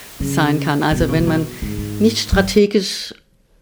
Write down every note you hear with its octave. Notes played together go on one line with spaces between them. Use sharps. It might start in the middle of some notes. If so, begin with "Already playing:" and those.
C#3 F#3
B2 F#3
D#3
C#3
G#3
F#3
G#2 G#3
G#3
F#3